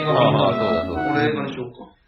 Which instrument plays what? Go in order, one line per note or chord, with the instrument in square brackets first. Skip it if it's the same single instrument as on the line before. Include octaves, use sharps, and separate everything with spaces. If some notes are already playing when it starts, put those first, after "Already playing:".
Already playing: [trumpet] D#5
[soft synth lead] F#4
G#4
F#4
[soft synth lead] B3 [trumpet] E5
[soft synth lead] A3
A3
C#4
[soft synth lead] D#4 [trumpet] F#5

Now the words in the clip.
映画見そうだそうだ。俺映画にしようか。